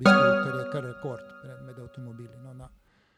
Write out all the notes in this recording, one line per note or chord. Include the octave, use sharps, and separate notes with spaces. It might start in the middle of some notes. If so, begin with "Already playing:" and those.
G3 B3 C#5 D#6 F6